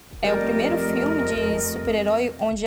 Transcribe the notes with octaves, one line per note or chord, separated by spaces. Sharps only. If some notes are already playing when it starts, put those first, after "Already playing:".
F2 G3 A3 A#4 D#5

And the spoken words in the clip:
é o primeiro filme de super-herói onde